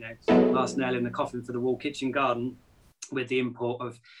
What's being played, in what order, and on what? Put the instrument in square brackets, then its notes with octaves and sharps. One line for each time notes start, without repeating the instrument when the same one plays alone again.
[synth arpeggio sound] F#3 G#3 B3 E4 A4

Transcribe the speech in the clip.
know last nail in the coffin for the wall kitchen garden with the import of